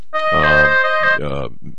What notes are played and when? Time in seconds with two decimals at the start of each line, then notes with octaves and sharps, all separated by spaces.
0.14 D#5
0.44 C5
0.64 C5
0.84 D#5
1.04 C5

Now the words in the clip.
um, uh,